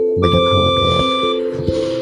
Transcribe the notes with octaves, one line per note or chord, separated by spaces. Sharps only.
D6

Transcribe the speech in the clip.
banyak hal kayak